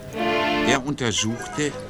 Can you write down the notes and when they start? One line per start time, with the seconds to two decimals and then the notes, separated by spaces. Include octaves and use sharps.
0.15 A3 D4 F4